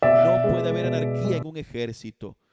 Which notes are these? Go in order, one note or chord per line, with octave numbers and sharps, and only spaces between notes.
B2 D5 E5
G#3 B3
B2
G#3